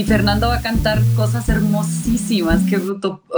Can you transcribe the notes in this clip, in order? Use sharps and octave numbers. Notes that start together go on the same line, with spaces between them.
C#2 A#2
D2 D3
A#2
E3 A#3
F3 G#3
F#3 C4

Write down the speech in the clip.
y, Fernando va a cantar cosas hermosísimas, qué bruto.